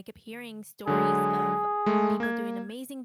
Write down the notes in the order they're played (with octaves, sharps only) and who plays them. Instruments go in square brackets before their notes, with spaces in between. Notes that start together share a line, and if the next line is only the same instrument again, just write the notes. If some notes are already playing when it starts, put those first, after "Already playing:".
[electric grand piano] D3 F#3 G#3 [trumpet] G#4
[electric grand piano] G#3 A3
A#3 G#6